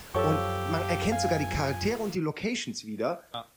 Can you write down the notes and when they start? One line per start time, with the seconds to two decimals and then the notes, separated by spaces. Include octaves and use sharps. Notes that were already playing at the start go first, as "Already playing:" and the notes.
0.15 F#2 F3 G4 A4 C#5 C#6 E6
1.12 F5 G#5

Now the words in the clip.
und man erkennt sogar die Charaktere und die Locations wieder.